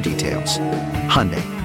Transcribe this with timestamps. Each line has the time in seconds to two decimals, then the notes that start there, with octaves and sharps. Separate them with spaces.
0.11 D#3 F#3
0.32 D#2 D#5
0.47 G#5
0.54 D#3 F#3
0.61 F#5
0.76 D#2 F#5
0.90 F#5